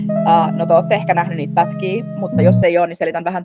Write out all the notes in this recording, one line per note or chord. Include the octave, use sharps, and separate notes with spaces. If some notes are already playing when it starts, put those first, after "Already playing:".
Already playing: C#3 E3 G#3
D#5
E5
D#5
A#2 F#3 B3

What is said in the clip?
Uh, no te olette ehkä nähnyt niitä pätkiä, mutta jos ei ole, niin selitän vähän